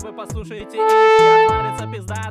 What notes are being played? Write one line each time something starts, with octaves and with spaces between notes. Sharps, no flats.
A4